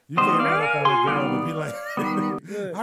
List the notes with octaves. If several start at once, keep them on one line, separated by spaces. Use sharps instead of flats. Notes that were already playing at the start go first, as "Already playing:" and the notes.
D#3 G3 B3 C5 D#5
D5 F5
F5 G#5
G#5 C6
D#3 G3 B3 D5 F5
D#3 G3 B3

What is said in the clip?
you can't run up on a girl you. and be like, "I